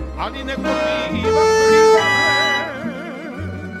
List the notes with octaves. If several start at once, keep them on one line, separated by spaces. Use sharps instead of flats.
B2 C#4 D#4
A4
C#4 G4 G#5 B5